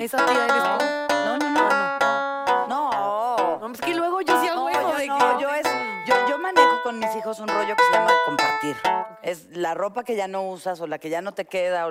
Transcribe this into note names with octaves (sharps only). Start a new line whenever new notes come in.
E3 C#4
B3
C#4
C#4
A3
D4
C#3 D4
D4
F#3 B3
C#4
C#3 C#4
F#3 B3
C#3
E3 B3
C#3
E3 B3
B2
G3 B3
B2 A4
G3 B3 B4
E3 B4
A3
E3 A4
B4
A3
B4
D3 A4
F#3 A3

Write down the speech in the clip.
¿Esa tía eres No. tú? No, no, no. Ah, no. No. No. No, es que luego yo sí hago No, eso yo de no, que yo es, un- yo, yo manejo con mis hijos un rollo que se llama compartir. Es la ropa que ya no usas o la que ya no te queda o